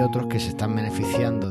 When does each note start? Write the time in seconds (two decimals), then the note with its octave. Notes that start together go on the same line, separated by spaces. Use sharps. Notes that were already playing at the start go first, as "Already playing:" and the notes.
Already playing: A#2 G#5
0.18 A#3
0.42 C#3
0.66 A#3
0.89 F#2
1.03 A#4
1.14 F#2 C#5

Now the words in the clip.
otros que se están beneficiando